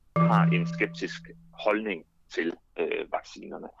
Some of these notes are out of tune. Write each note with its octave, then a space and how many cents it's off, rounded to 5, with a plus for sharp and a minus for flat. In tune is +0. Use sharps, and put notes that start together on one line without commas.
E3 +20